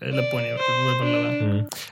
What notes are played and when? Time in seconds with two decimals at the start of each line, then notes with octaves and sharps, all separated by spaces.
0.13 D5
0.58 C5
1.03 D4